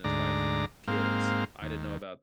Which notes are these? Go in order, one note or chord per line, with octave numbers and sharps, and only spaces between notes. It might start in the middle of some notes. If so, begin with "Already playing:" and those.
D2 G#2 D5 A#5
G#2 A#3 C4 F5
D#2